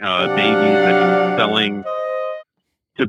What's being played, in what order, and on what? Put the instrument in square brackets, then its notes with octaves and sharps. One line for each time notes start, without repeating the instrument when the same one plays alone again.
[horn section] C3 D5 [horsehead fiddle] F#3 F#5 [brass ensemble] D4 G4 F5
[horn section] C5 D#5